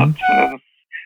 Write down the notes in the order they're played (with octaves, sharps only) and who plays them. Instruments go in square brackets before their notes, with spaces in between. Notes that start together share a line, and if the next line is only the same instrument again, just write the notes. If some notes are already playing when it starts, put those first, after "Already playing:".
[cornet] F#5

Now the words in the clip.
hat, äh,